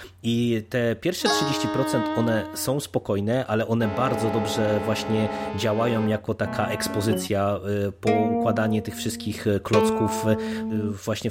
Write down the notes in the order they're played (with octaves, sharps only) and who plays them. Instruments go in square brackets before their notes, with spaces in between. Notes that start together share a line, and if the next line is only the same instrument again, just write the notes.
[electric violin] D#4 [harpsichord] G#4 C#5 F5
[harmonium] D2 C#4 E5 [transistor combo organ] G#3 A4
[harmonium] C4 D#4 C5
[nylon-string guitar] B2 G#5 [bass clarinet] A3
[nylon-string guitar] C#4 C#5
[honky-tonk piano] F#3 F#7
[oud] A#3
A3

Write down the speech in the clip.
I te pierwsze 30% one są spokojne, ale one bardzo dobrze właśnie działają jako taka ekspozycja, po układanie tych wszystkich klocków klocków y, właśnie